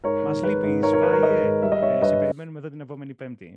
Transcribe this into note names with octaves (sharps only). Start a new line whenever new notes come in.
G#2 A#4 C#5
D#3
G#3 B4
G#2
G#2 A#4 C#5
A#4 C#5
D#3 B4
A#4 C#5
G#3 B4 D#5
G#2
G3 E5
D#5
G3 C#5 E5
G2 B4 D#5